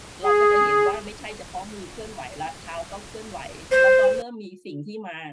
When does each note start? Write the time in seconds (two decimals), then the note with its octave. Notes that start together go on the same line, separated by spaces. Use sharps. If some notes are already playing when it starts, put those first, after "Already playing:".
0.24 G#4
3.71 C5